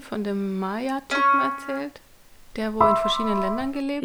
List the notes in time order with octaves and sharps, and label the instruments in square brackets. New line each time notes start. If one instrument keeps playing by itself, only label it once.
[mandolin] C#4 C#6
[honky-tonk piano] E5 B5 C6 D6 E6